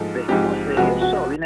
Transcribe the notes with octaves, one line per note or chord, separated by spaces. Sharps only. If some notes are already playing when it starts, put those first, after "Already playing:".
Already playing: G#2 F3 G#3 A4
G#2 F3 G#3 C4 G4
C3 F3 G#3 B3 F#4
F#4